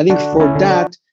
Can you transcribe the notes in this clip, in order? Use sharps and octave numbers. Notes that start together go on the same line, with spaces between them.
D3 D4 F#4
D2
C#4 E4
D3
D4 F#4